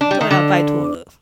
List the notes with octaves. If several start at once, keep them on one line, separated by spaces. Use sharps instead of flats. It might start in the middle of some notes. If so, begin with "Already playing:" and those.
D4
G3
D#3
D3